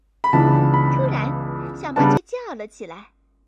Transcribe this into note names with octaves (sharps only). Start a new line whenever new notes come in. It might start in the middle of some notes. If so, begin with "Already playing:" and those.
B5
C#2 C#3 E3 B3 D4 A5
B5
C#3 G3 B3 D4 A5